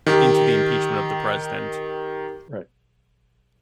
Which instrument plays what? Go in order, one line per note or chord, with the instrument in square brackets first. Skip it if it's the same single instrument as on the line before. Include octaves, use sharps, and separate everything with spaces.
[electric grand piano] D#3 G4